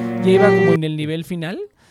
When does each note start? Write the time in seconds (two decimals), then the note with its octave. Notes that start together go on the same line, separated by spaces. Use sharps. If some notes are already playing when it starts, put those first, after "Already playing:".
Already playing: A#2 F#3
0.34 G4